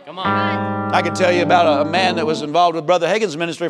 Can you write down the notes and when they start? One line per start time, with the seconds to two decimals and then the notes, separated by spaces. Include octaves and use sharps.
0.25 G#2 G3
1.28 D3 D4
1.63 D4
1.94 E3 A3 A#3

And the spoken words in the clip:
Come on. I could tell you about a, a man that was involved with Brother Hagin's ministry